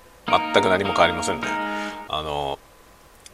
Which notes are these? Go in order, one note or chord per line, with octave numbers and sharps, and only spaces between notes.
A#3 D#4 A#4
A#3 D#4 A#4
G#3 D#4 A#4